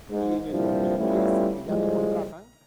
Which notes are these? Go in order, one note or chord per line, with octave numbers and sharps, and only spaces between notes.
G#2
C2 G2 A#2 F3 G3 E4
G3 A3 B3 C#4 E4 F4
A2 F3 G3 G#3